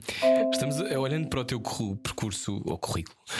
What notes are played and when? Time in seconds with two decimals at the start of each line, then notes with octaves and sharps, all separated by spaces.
0.22 C4 C5 E5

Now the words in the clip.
Estamos eh, olhando para o teu percurso ou currículo.